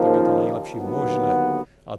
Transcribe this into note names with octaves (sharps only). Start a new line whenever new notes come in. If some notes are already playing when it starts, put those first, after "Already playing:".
Already playing: D#2 C#3 F3 A#3 D#4
D#2 D3 F#3 B3